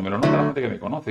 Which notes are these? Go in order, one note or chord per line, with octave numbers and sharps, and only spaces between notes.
D3 F#3 A3 E4